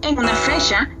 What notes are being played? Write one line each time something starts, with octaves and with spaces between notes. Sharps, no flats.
E3 C#4 F#4 E5